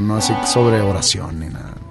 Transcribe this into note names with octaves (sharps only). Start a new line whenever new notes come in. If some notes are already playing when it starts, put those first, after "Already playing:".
B3 C#4 D4 G5